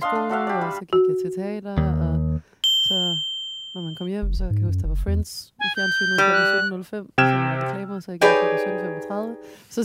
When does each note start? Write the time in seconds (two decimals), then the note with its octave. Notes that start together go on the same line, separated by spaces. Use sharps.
0.01 D4 D#5 F5 C6
0.15 D4
0.29 D4 F#4 E5 F5
0.47 G4 D5
0.61 G3
0.93 F#4
1.78 D#2
2.64 G7
4.22 F#1
4.38 E1
4.50 G#2
4.69 F#2
4.84 F#1
5.08 E2
5.60 G#5
5.76 G6
6.18 G3
6.33 F#6
7.18 C3 G5 E6 F6 G#6 E7
8.21 D#4 G4 G#4 B4 C#5 D5